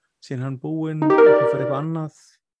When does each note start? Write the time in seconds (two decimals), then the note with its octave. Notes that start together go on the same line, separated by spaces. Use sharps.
1.02 D#4
1.10 G4
1.18 A#4
1.26 D5